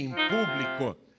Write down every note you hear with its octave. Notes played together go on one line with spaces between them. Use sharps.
F3
D#4
C3 F4
C3
C3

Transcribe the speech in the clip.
em público.